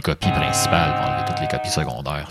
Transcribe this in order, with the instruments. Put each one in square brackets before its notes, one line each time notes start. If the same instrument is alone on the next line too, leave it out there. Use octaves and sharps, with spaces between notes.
[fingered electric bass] G#2 C#3 [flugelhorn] C4 [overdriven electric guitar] D#4 G#4 [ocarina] F#5